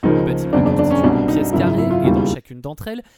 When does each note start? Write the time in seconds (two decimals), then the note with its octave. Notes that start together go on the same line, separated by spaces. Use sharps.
0.03 C#2 C#3 F3 A#3 D#4
0.53 F#1 E2 C#3 D4
0.66 D4
0.79 D4
0.91 C#4
1.03 C2 B2 G3 D4
1.28 D#4
1.53 G#1 F#2 C#3 E4
1.67 E4
1.78 E4
1.91 F4
2.04 E1 D#2 C#3 E3 G3